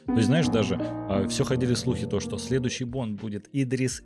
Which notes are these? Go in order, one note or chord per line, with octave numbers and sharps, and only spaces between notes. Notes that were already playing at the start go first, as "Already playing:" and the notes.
B3
A#1
D#4
A#2
F1
F1
A#3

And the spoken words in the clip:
То есть, знаешь, даже э, а, все ходили слухи то, что следующий Бонд будет Идрис